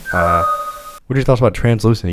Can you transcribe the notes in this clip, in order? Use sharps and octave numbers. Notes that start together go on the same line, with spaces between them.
G6
F#6
C#6
D5
D#6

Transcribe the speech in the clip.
Uh, what are your thoughts about translucent?